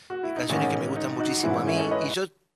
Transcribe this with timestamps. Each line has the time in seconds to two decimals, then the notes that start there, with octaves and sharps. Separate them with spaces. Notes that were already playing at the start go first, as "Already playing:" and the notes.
0.10 F#4
0.23 E4
0.36 D#4
0.49 A1 G#2 D#3 C#4
0.96 D#4
1.20 D#4 F#4
1.43 G#1 G#2 E3 C#4 E4
1.55 D#4
1.67 C#4 E4
1.76 D#5
1.79 A4 C#5
1.91 B4 D#5